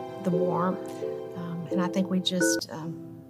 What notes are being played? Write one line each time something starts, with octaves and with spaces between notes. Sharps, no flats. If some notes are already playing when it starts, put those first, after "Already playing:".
Already playing: F#4
F#4 A4 C5
F#4 A4 C5
E4 A4 C5
E4 A4 C5 F#6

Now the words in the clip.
the warmth. And I think we just um,